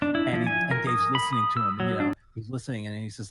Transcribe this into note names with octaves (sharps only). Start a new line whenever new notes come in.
D4
E4
F3
G#5
A#4
D#6
B5
D#6
E6
F#3
D4